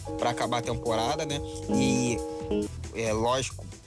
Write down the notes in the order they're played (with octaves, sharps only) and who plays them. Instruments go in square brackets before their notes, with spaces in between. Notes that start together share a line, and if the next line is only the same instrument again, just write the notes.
[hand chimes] D#4 A#4 C#5 G#5
D#4 A#4 C#5 G#5
[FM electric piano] G#3 [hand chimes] D#4 A#4 C#5 G#5
[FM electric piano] G#3 [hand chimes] D#4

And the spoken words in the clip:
para acabar a temporada, né? E é lógico,